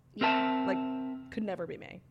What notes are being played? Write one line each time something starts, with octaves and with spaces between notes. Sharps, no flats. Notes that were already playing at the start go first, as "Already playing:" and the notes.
C4 A#4 E5 A5